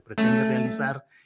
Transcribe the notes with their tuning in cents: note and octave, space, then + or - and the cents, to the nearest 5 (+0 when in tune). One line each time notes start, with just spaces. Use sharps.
A3 +0 C#4 -5